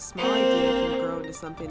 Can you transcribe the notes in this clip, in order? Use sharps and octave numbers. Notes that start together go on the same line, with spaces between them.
A#3 C4